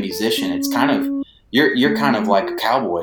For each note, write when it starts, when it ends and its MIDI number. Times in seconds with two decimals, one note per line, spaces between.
0.11 0.35 69
0.38 1.22 61
1.55 1.75 94
1.85 2.33 57
2.42 2.58 65